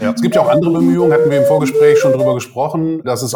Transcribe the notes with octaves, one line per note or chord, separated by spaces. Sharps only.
A#3
A#3
D#5
D5
E4
C4
A#4
C#5
C4
A4
C5
D5